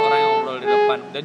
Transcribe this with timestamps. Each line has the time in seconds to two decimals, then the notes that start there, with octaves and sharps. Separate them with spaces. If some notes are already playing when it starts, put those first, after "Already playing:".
Already playing: A4
0.63 G#4